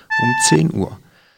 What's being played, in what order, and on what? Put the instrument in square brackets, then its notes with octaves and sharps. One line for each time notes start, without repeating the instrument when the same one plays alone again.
[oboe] A5